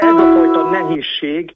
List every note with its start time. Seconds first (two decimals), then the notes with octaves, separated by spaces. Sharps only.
0.02 E4
0.10 E5
0.18 F#4